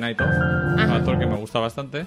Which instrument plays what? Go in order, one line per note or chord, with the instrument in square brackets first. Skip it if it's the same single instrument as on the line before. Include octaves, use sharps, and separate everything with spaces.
[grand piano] F1 F2 D3 F3 G6
F6
F1 F2 D3 F3
F1 F2 D3 F3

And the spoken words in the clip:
Night Of. Un actor que me gusta bastante.